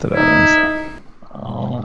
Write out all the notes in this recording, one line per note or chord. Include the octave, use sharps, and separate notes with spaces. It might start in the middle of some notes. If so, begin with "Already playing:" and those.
D#4 E4